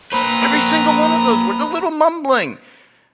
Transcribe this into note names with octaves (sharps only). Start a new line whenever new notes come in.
A#3 B4 C5 A#5